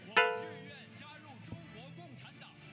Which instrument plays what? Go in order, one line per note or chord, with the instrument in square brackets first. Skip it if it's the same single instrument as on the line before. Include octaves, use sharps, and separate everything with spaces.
[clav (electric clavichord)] A4 B4 F5